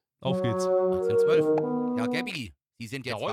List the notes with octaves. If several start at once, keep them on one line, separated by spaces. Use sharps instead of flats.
F#3
A#4
D#3
B3